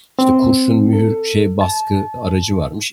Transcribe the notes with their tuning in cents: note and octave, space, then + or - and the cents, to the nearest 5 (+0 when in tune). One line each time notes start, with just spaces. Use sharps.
C4 -10
A4 +20
A5 -25